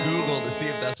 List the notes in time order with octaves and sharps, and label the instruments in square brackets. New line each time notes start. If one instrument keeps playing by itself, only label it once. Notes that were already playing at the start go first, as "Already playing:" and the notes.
Already playing: [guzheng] C#3 E3 C4 [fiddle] G#3
[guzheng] A3